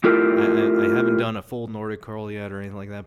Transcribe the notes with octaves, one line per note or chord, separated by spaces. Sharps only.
A3 E4 F4 G4 A4 A#4